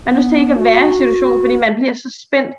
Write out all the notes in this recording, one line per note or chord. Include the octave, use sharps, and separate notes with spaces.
B3
F#4
F#4